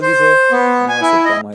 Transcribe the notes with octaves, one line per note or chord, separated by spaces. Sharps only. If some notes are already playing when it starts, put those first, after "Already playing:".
C5
B3
G#5
E4
D#5